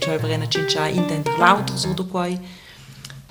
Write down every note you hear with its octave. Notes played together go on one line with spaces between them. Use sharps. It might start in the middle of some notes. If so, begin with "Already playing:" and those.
C#5
A#2
G4
D4
A#4
A#3
C2
D#2